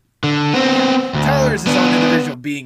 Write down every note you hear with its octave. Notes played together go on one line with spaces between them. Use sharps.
D3
B3 C4
D2
B3 D4